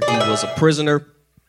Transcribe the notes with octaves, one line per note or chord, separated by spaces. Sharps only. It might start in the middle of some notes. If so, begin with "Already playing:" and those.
D5
G#4
G5
E5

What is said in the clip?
He was a prisoner,